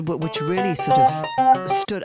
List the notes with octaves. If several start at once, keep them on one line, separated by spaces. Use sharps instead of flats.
A3
A4
B3
G4
C4
D#3
A#5
C4
F#3
G4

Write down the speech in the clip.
which really sort of stood